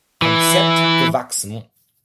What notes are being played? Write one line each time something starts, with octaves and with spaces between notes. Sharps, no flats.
E3 E4